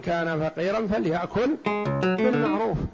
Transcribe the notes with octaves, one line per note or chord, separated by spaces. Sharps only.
G#3
C#2
F#3
A3
D3
D#4